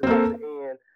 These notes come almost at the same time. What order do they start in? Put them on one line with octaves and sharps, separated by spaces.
C4 A#3 A4